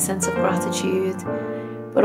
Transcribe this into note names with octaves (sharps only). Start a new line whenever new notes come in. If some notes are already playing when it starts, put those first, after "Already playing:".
Already playing: F2 D3 F3
A#4
G2 F3 A#3 C5
A#2 A3 D4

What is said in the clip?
sense of gratitude, but